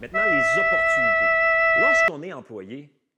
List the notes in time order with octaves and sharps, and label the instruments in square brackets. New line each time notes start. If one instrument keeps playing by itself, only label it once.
[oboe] E5